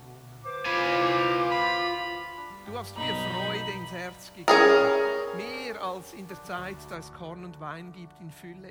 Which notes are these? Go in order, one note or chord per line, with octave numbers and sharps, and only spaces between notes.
B4 C5 D6
F4 G#5 B5
E4
B5
B1 B2 F#3 D#4 B5
C#4 G#4 A#4